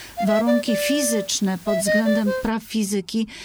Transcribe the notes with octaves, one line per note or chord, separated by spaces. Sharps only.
F5
E5
D5
D5
E5
D#5
D5
C5